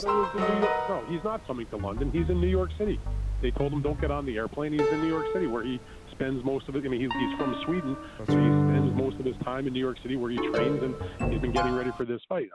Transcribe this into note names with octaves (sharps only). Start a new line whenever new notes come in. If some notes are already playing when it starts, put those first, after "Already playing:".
G4 A#4 A#5 C6 E6
C5 C6
F#3 A4 D#5
A#4 B4 D#5 F#5 A#5
F#2
F#1
D#2
G1
G1
C#3
A#1
C#2
A4
C#4 A#5
D#4 D5
G2 D3
C#4 D#4 F4 F#4 A4
D3 G#3 A4 A#4 C5 D5
F#2
G1 G#2 B2 D#3 A#3 E7
F5 G#5 C6 D6 F6 F#6